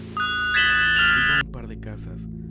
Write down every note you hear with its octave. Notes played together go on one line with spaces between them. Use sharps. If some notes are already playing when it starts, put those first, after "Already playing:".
D#6 F#6
G#6 A6 B6 E7 F#7 G7
F6 F7